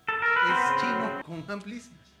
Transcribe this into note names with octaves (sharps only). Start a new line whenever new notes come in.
A4
A#4
B4
B3 C4 C5
C#3
F#3
C#3